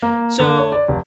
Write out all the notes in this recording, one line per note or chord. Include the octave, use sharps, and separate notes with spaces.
A#3
D3
C#5
D5
F1